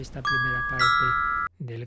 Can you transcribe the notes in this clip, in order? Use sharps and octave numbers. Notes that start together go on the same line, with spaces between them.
D6 G#6
D6 E6 F6 B6